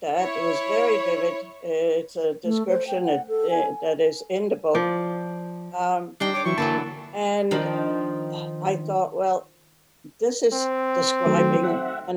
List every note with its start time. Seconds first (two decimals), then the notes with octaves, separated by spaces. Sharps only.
0.19 E4 C#5
2.45 A3
2.68 C5
2.87 G5
3.03 F#5
3.28 A4
3.50 G#5
4.74 F3 D5
6.20 G3 D4 D#4 C5 G5
6.34 C#5 D6
6.45 E3 F#3 E4 C#6
6.58 D3 E3 F#3 A#3 A5
7.51 D#3 F3 D4
10.53 C4
11.26 D#3 F#3 A3
11.63 E5 F#5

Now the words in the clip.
that. It was very vivid. It's a description that, uh, that is in the book. Um, and I thought, well, this is describing an